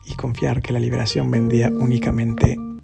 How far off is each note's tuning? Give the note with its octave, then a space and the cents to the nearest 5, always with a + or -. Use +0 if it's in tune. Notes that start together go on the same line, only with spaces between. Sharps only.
A#3 -25